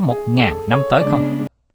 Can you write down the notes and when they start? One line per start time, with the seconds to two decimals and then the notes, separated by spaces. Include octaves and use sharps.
0.11 G#4
0.40 A4
0.71 C#5
1.00 C#3 G#3 B3 D4 D5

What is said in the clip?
1.000 năm tới không?